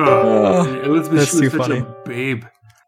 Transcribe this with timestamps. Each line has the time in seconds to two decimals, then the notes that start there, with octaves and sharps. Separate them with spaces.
0.06 G4 C#5 D5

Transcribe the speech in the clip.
Ah, oh, Oh, Elizabeth Shue is such funny. a babe.